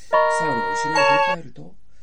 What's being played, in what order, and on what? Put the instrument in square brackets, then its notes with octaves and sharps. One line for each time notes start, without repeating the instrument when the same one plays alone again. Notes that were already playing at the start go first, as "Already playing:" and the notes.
[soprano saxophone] A#4 [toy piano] D#5 B5 C#6
[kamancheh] C#5 [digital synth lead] A5